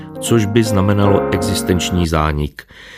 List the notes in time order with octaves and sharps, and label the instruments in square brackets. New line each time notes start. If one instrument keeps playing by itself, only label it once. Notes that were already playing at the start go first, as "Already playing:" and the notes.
Already playing: [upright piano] F#2 D#3
C4
A#3
A#3
C4
C#2 C#3 C4
C4
A#3